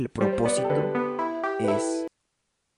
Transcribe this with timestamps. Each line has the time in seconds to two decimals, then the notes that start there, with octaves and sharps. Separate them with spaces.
0.20 G3 C5
0.33 C5
0.45 B3 D5
0.57 G4
0.65 A4
0.70 D3 B4
0.95 B3
1.19 E4
1.43 G4
1.64 B4
1.68 E4 A4